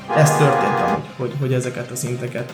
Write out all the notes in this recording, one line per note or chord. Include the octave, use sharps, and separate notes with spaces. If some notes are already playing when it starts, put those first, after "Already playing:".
A#3 B3 F4 G4 G#4 G#5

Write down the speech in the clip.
Ez történt amúgy, hogy, hogy ezeket a szinteket.